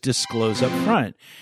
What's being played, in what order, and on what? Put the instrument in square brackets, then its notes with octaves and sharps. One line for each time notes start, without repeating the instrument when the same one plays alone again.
[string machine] G5 B5 C6
[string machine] G#2 F3 F4 [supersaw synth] B2 C4